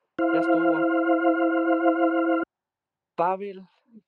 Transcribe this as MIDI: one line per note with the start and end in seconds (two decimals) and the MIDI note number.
0.19 2.43 64
0.19 2.43 72
0.19 2.43 77